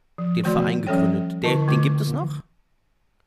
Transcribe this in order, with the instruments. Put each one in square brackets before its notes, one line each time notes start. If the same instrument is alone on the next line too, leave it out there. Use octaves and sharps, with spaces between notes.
[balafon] F3
D#3 E3 A3 F#4 D5 C6
F3 G3 C#4 A4 C#5 G5
D3 E4 A#4 D#5 A5
D3 A3 F4 D6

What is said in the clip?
den Verein mhm. gegründet. Der, den gibt es mhm. noch?